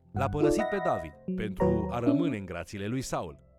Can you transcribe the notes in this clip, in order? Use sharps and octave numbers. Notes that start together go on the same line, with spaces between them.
G1 G2 F#5
D#4 F4 A4 D5
D#5 E5 F#5 B5 A#6
F#3
D#2 F#3 F#4 B4 C#5 A#5
C#4 D4 E5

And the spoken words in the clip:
L-a părăsit pe David pentru a rămâne în grațiile lui Saul.